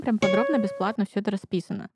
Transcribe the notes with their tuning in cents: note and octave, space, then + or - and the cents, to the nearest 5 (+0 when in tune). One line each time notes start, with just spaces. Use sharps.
C#5 +5